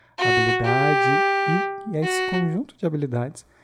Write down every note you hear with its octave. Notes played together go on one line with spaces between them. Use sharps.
F#4
G4
F#4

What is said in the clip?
habilidade e, e é esse conjunto de habilidades